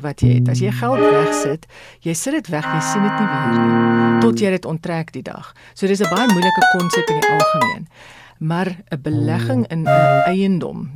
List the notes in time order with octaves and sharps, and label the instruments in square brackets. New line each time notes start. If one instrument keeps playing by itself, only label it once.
[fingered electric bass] B2
[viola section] D4 G#4 D#5
[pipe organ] D#3 C4 F#6
[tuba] A#2
[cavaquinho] E5
B4
A#5
A5
F#5
C#6
A#4
A4
G#4
D#5
B5
[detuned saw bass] A#2
[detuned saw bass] C#3 [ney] D#5 [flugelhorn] F5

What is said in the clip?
wat jy het. As jy geld wegsit, jy sit dit weg, jy sien dit nie weer nie tot jy dit onttrek die dag. So dis 'n baie moeilike konsep in die algemeen. Maar 'n belegging in 'n eiendom,